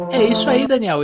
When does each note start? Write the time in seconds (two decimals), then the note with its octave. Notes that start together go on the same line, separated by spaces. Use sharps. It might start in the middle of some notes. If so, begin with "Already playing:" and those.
Already playing: F3
0.17 A3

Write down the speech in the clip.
É isso aí, Daniel.